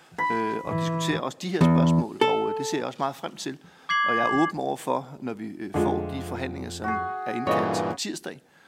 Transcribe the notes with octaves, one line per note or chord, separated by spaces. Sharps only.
B5
E3
E2
A4
D6 G#6 C7 F#7
F2 D3 G#3 A3 F4
F#4 G#4
G2 A#2 C#3 E3 A4 C#5 D#5